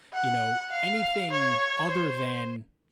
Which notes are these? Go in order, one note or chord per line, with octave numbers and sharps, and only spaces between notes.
F#5
F5
C#5
C5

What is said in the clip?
you know anything other than